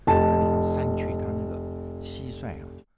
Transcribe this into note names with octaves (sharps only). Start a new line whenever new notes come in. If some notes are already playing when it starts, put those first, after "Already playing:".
F1 A5